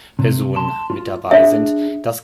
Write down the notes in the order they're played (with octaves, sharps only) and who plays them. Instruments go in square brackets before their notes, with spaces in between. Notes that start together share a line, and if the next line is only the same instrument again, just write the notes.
[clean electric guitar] C3
A5 C6
F4
[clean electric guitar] D4 G#4 [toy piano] E5